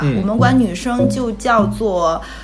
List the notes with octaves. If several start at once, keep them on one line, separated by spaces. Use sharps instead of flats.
A#2 F#3
A#2 G#3 C#5
A#2 G#3